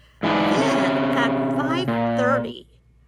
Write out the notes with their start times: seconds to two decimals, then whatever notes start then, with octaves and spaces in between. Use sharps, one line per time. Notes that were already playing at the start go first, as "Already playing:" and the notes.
0.23 G#2 E3 D4 D#4
0.58 C3 C#4
1.88 A#2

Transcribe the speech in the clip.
Then at 5:30,